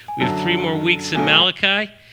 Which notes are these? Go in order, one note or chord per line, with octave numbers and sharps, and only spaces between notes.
G#5
F#2 D3 F#3 A5
B1 B2 F#3 A3 G#5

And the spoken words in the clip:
we have three more weeks in Malachi.